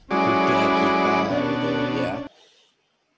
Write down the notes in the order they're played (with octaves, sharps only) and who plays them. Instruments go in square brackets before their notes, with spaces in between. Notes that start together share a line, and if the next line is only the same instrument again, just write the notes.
[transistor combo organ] F#3 G#3 D5 [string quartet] C#4 E4 A4
[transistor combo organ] B2 [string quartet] C#4 D4